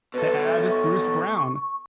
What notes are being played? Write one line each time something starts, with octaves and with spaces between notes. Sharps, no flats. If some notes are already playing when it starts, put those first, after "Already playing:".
B2 A4 B4
E5
C#6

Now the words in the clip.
They add Bruce Brown.